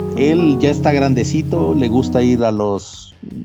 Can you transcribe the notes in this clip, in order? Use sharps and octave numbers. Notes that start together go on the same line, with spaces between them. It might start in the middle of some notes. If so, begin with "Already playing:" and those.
Already playing: F#2 D#3 F#3 F#4 G#4
A#3
F#4
F2 C#3 F3 D#4
F2 F3 D#4
B3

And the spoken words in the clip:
él ya está grandecito, le gusta ir a los